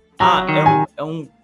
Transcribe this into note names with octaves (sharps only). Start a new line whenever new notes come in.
F#3 A#5
D#3
G#5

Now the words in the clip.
Ah, é um, é um